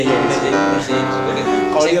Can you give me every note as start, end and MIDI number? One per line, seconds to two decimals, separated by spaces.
0.05 0.45 42
0.05 0.45 50
0.05 0.45 57
0.05 0.45 65
0.51 0.79 43
0.51 0.79 48
0.51 0.79 51
0.51 0.79 52
0.51 0.79 55
0.88 1.41 43
0.88 1.41 48
1.45 1.77 43
1.45 1.77 66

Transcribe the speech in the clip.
sih Iya benar sih. sih, benar sih. Maksud gua kayak Kalau dia